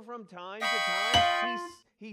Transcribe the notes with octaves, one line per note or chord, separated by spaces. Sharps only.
D#5 F5 G5 B5 C#6
F4 F#7